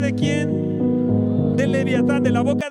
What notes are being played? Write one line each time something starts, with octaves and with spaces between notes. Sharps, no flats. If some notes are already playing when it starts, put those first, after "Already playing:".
Already playing: G#2 B3
D#3
F#3
B3
G#2
D#3
F#3
B3
G#2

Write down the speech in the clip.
de quién? Del leviatán, de la boca